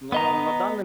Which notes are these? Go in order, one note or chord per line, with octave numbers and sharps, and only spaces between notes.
B3 D#5 A#5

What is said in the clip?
Но на данный